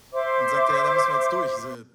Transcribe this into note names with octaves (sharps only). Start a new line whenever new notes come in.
C5 E5 C6 D6